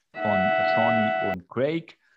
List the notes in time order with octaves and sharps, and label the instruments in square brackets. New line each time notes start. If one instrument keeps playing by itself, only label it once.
[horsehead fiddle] E5 F#5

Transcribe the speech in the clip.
von Shawnee und Craig.